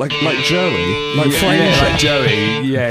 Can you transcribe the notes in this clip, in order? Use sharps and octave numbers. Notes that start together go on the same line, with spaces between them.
D3
C3
D3
E3
E3
D3
D3